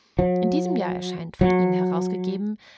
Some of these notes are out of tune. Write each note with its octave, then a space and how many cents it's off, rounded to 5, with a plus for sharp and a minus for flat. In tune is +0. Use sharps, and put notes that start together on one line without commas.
F#3 -40
F#3 -25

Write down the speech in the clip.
In diesem Jahr erscheint von ihnen herausgegeben